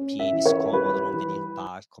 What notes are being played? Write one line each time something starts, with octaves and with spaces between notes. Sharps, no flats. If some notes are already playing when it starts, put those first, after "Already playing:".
Already playing: C#4
E5
E3
C#5
G3 B4
E3